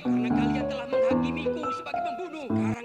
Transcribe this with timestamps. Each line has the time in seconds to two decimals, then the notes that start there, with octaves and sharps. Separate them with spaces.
0.05 B2
0.30 D2
0.61 C#5
0.93 C5
1.10 E2
1.46 B4
1.63 E6
1.94 F5
2.50 A2